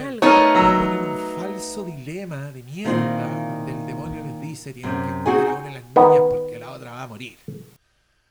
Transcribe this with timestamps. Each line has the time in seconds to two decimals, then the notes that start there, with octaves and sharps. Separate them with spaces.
0.22 A3 B3 D#4 A#4 C#5
0.55 F#3 A#5 E6
2.85 A#2 D#3 C4 E4 F4
4.83 F#2 C3
5.26 C4 D#4 F#4 G#4 G#5
5.96 D#3 B3